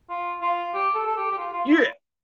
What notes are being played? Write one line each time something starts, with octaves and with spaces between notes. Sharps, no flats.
F4
F4
G4
A4
A4
G4
G4
F4
F4
E4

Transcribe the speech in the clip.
乐